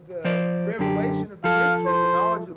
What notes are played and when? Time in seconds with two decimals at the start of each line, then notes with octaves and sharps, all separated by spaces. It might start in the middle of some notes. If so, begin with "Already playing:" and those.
0.25 F3 C5 D5
0.79 F#2 D3 G4
1.44 F3 A4 F5
1.86 C5